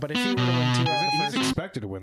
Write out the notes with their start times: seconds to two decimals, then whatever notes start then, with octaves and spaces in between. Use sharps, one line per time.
0.15 B3
0.37 B2
0.86 G#5
1.36 C4 F#4